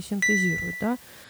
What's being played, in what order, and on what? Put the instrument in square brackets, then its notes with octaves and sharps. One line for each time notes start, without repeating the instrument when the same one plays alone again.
[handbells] B6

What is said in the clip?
синтезирует, да.